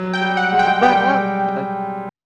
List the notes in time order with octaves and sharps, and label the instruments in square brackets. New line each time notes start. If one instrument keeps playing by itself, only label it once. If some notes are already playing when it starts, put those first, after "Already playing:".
Already playing: [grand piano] F#3
[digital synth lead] G5
[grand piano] G3
[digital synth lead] F#5
[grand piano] G#3
[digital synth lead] G5
[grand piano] G3 [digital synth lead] G5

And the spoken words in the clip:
sabar lang katanya